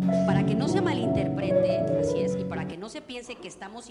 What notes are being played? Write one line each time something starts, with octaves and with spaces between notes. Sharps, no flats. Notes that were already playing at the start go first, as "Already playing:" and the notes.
Already playing: F#1 F#2 C#3 F#3
E5
E1 D2 C#3 F#3
B1 A#2 F#3
E2 C#3 F#3 E5
A#1 A#2 F#3 D5
C#5
D5
E5
E2 D3 G3 D5
C#5
A#4
B4
F#1 F#2 C#3
D3 F#3